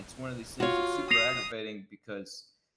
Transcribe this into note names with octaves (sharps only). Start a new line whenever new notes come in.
F4 F#4 C#5
D#6 A#6 C7 F7